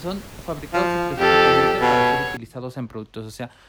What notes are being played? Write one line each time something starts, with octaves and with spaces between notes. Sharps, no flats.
F3
F2 G4 A4
B2 C#5